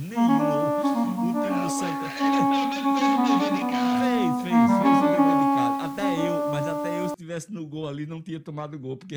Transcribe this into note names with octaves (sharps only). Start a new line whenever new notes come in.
A#3
C#4
D4
C#4
A#3
F#3
A#3
D4
C#4
C#4
C#4
C#4
B3
C#4
D4
C#4
B3
B3
A#3
G3
C#4
D4
C#4
C#4
D4